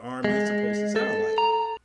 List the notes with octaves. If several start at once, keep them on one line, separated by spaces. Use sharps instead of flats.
G#3
A4
A#5